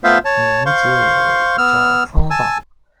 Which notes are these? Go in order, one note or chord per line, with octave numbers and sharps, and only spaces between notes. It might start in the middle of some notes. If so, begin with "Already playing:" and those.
A3 B3 F4 C5 E5 F5
C#5 A5
C5 F5 C6 C#6
B3 E6 F6
G#5 A5 E6